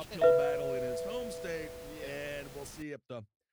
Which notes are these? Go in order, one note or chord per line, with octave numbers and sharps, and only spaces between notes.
B4 E5